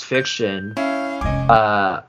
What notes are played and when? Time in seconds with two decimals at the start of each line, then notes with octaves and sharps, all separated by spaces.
0.15 G6
0.77 C#4 E4 F5
1.21 F1 F2 G#3 C#4 D#5 G#5 D6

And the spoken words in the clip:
fiction uh,